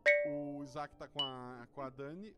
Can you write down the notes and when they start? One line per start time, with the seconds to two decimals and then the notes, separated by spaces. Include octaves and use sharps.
0.06 D5 A#6 B6 C#7
1.19 F#7